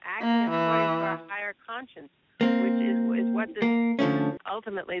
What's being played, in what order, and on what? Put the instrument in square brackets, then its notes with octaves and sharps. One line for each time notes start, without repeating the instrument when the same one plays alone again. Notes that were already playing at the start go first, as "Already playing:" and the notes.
[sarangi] A#3
E3
[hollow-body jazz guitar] A#3 C4
A#3
D3 F3 A3 C#4